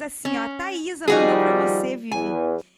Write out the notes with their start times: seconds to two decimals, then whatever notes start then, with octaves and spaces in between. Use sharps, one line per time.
0.25 C#4
1.08 D#3 F3 G3 D#4 F#4 G#4
2.11 E2 G#5